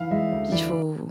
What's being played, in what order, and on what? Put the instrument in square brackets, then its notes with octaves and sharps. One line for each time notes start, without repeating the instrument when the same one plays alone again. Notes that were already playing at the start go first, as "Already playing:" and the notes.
Already playing: [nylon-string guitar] E3 [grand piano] F5
[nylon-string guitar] G#3 [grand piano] E5
[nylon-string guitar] D2
[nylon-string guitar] E3 [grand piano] D5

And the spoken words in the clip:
Puis il faut.